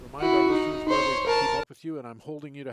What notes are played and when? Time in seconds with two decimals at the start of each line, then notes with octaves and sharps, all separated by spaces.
0.20 E4 F#4
0.50 D#4
0.88 C5 C#5
1.26 A#4 A5